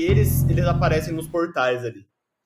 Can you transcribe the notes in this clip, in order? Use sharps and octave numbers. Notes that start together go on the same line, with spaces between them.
F1 D#2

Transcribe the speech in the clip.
eles, eles aparecem nos portais ali.